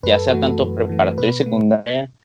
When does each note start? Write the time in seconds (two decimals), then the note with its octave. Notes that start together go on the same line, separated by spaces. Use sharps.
0.03 F#2 B4
0.17 A4
0.30 E3 A3 F#4
0.43 A4
0.61 F#2
0.89 E3 A3
1.18 B2 B4
1.46 A3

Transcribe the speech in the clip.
ya sea tanto preparatoria y secundaria,